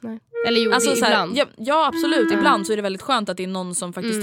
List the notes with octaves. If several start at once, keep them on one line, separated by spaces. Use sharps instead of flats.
A#4
E4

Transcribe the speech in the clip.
Nej. Eller jo, Alltså, det, här, ibland. ja, ja absolut, Ja. ibland så är det väldigt skönt att det är någon som faktiskt Mm.